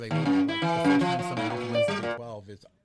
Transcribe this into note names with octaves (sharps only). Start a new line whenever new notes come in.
D#2
F#2
E4
E3
F#2
F3
F3
G#2
A#2
D5
G3
A#2